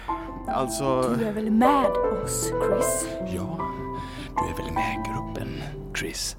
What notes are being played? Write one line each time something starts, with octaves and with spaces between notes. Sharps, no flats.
E4 A5 C6
C4
A3 E5 G5
E4
E4
D3
B3
G3
G3 B4 D5
B3 B4 D5
B4
D4 A4 C5
B2
E3 A4
B4
B3 A4 C5
B4 D5
C4 C5 E5
E4
F#3
E4
C3 B5 D6
C3
C3
D4
B3 A5 C6
E4
A2 G5 B5
A2
E3
C3
D3
G3